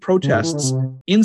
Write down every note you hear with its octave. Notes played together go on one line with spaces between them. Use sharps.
C#3
G#2
E3
D3
C3